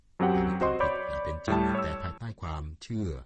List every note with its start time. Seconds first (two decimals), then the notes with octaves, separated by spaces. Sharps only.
0.19 F#2 F#3 C4 G4 F#5 G5
0.60 C4 F#4 C5 D#5 C6
0.80 C#5 D5 B5 D6 G6
1.48 A2 G3 A5
1.75 C#5 E6